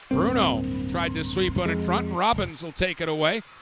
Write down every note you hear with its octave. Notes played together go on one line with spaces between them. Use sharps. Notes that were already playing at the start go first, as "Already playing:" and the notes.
D1 G2 A#3 C4
F2 G#3
F1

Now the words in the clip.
Bruno tried to sweep one in front, and Robbins will take it away.